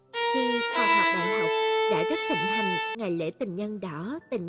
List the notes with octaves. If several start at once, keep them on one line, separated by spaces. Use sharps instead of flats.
A#4
E4
A4
A4